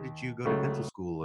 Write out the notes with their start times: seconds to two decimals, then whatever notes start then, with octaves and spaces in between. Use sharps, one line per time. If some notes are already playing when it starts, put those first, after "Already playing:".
Already playing: D#2
0.45 C#2 C#3 F#3 A3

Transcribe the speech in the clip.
did you go to dental school